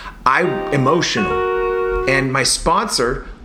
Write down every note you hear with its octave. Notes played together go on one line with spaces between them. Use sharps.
F3 D#4 G4
F#4
A#4